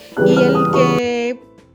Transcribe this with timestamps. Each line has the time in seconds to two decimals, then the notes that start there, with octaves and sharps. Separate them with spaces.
0.17 E2 C#3 E3 G3 F#6
0.36 F6
0.55 D#6
0.73 C#3 E3 G3 C#6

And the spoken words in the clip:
Y el que